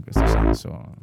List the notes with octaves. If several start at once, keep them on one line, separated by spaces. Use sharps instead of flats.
A1